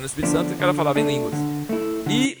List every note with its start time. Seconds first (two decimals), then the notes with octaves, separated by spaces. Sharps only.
0.23 D3 F3 B3 D4
0.60 D3
0.96 A3 D4
1.32 D3
1.69 A3 E4
2.06 D3